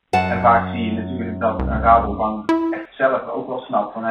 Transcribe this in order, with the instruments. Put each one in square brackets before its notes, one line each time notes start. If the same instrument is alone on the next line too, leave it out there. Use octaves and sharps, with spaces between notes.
[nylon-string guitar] F#2 F#5 A5
[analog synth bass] C2
E4